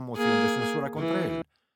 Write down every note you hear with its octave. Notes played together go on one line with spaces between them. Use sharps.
A#3 G#4
E3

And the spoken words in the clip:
moción de censura contra él.